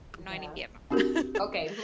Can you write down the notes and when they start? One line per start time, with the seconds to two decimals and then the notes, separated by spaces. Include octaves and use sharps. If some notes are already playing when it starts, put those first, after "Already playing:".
0.90 C4 D4 F#4 G4 A#4